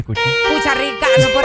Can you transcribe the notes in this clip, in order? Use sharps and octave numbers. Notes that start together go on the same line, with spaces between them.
A#4
G4
C5